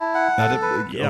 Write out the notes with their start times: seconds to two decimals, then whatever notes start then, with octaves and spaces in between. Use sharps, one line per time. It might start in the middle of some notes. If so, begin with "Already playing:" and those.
Already playing: E4 A5
0.15 F#5
0.38 A4
0.62 B4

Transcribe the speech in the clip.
Ja, dat, ik Ja.